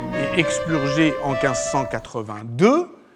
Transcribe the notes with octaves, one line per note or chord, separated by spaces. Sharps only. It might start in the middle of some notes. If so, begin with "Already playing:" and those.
Already playing: B2 F#3 A#3 D#4
C#5 D#5
C5 D5
C5 D5
D5 E5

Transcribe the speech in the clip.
et expurgée en 1582.